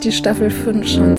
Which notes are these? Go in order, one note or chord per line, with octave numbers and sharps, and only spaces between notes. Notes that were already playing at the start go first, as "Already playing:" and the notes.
Already playing: D4
D3
F2 G3
G2
F2
A#3
F2 D4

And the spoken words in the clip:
die Staffel 5 schon